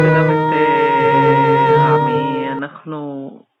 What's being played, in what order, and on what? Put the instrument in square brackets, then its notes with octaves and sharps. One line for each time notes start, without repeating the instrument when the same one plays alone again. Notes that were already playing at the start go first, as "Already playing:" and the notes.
Already playing: [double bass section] D#3 [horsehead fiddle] B4
[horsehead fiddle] A#4
[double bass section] C#3
D3